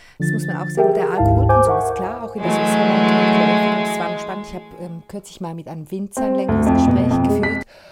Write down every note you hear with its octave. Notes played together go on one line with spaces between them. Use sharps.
D3 F3 A6
G4 G#4 A#4 E5 G5
G#1 D2 G#2 E4 F5 A5
C5 G#5 D6 G6
A#4 E5 F#5 C#6
E3 F#3 G#3 A3
C4
D2
F2
B2
F2
G#3
B6